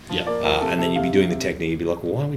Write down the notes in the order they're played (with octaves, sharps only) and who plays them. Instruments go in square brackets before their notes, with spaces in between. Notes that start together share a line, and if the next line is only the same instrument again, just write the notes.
[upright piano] F3
A#3 D5
F3 A#4
C3 A4
C3 A4
C3 F5
C3
C3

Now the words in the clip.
Yep. Uh, and then you'd be doing the technique, you'd be like, well, why are we